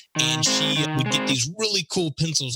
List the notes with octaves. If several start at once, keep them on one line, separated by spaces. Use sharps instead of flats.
D#3
G#3 C4
D#3
G#3 C4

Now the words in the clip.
and she would get these really cool pencils.